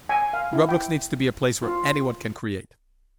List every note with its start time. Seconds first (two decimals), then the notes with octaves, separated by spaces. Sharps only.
0.09 G#5
0.33 F5
0.53 E4
0.69 G5
1.63 F4